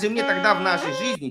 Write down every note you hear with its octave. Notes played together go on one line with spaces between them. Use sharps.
C#4
C5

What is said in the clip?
же мне тогда в нашей жизни